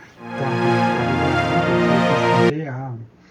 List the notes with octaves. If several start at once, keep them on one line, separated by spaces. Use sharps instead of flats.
A#2 F3 G#5
F2 D#3 F5
A#2 F3 D#5
A#4
A#2 F3